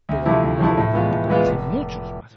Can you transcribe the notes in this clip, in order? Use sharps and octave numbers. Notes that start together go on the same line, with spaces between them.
D2
C3 F3 A3 E4
D2
C3 F3 A3 E4
A2
E3 G#3 B3 F4
A2
E3 G#3 B3 F4
F1